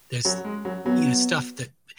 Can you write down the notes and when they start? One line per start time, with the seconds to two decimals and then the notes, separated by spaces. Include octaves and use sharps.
0.25 F#3
0.45 G#3
0.65 F#3
0.86 F#3 B3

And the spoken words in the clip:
There's you know stuff that